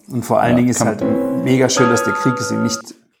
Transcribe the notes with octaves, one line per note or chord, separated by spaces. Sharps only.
C4 C#4 E4 B4 C#5
B4 C#5 A5 D#6 F6 G#6